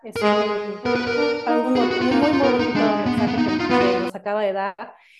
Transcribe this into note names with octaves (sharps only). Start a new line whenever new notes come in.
A#4
G#3 G#4
B3 A#4
B4
A#4
D4
D#4
G#4
B3 F#4
F#4
F4
A#3 D#4
D#4
F4
B3 A#4
D#4
G#3 D4
B3
A#3
B3
D#4
D#4
F4
B3 F4
F#4
F4